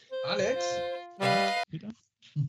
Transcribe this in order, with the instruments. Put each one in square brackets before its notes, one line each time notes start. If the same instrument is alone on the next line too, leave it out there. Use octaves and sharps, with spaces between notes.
[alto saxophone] C5
[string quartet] F4
[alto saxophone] G3 [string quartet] B4 D#5 F5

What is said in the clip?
Alex, Peter?